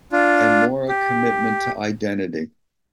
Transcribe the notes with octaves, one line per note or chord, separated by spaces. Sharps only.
D4 F4
G4